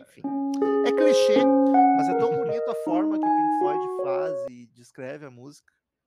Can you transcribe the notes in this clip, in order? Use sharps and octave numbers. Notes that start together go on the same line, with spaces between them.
C#4
G#4
C5
C#4
F#5
A#4
D#5
D#4
G#5
F#4
C#5